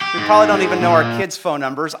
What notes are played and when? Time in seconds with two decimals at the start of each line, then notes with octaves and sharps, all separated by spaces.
0.01 G4
0.18 G#2
0.52 G#2
0.81 A#2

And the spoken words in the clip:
We probably don't even know our kids' phone numbers.